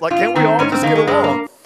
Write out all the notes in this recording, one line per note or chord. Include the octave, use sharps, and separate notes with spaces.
G#2 F4
D#3 C4
G#2 C#4
C4
D#3 A#3
G#3
G2 G#3
A#3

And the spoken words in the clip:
Like, can't we all just get along?